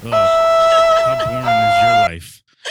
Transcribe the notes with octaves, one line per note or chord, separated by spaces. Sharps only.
E5
F5